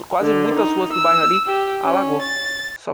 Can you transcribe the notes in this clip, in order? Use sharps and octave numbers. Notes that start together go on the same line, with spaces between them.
D3
D#4
E6
G4
C#4
A6